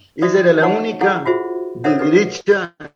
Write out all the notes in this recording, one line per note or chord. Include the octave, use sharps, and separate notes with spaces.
F#4 C5 D5 E5 D#6
D#4 C#5 F#5 C#6
E4 G#4 A4 F#5
F4 F#4 G#4 C5 E5
A4 A#4 C5 C#5 E5 F#5
G4 A4 B4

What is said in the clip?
Ella era la única de derecha